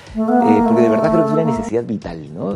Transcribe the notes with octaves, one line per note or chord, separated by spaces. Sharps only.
A3
B3
A#3
A3
A#3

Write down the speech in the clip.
eh, porque de verdad creo que es una necesidad vital, ¿no?